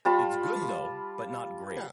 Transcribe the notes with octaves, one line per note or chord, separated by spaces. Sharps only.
G3 F4 A5 B5